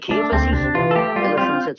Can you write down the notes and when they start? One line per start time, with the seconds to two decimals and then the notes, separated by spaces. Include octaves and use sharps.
0.11 A3 D4
0.32 D2 C4
0.53 C3 D4
0.75 E3 F4
0.91 A4
0.96 A3 G4
1.16 G3 F4
1.37 C4 F4